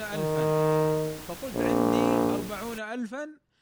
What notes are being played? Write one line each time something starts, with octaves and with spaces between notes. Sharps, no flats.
D#3
A#1